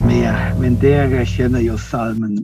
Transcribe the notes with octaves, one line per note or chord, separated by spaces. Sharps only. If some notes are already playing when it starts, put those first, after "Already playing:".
A#1 G2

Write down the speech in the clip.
mer, men dere kjenner jo salmen.